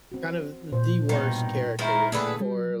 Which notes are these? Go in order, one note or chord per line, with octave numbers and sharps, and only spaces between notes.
C4 F#4
A#2 C5
G2 B2 D#3 A#3
D#3 G#3 E4 A#4
A2 D3 A#3 D4 G#4 A4 B4